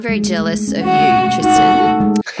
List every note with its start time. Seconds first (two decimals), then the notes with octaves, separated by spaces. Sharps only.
0.09 G#3
0.24 A3
0.38 A3
0.53 A3
0.68 C#4
0.82 A3 F#4
0.97 A3
1.12 B2
1.27 A3
1.41 D#4 F#4
1.56 A4
1.71 A4
1.86 A3
2.00 G#3